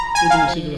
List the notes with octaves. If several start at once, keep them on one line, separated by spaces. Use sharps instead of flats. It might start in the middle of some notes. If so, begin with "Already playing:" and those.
Already playing: A#5 B5
G#5
F5